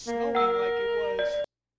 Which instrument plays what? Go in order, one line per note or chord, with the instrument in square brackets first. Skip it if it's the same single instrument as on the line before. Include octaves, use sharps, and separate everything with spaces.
[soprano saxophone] A#3
[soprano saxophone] A#4 [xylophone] F#5 E6
[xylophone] D5